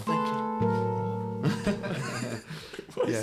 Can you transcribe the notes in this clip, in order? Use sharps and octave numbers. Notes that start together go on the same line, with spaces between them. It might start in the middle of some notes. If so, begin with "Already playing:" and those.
A3 G#4 A4 B4 C6
A2 F#3 A3 A#4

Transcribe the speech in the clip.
thinking, what? what is Yeah.